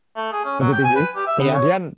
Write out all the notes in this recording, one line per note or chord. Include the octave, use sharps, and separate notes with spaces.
A3
G#4
C#4
F#3
G5
G#5
B4
G4
E5
B3
C#5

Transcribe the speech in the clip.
Lebih tinggi. Iya. Kemudian ya.